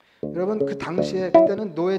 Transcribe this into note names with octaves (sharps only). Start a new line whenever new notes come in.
D2
C#3
D2
F#3 E4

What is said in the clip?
여러분 그 당시에 그때는 노예